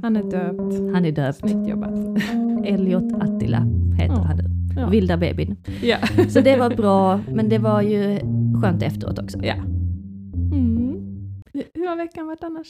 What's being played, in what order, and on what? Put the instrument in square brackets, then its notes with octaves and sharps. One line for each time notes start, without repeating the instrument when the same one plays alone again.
[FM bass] G3
G3
G#3
G#3
A#3
G#3
A#3
G#3
A#2
G2
F2
G2
G#2
C3
A#2
D3
A#2
G#2
G2
G2
G2
F2
G2
F2
G2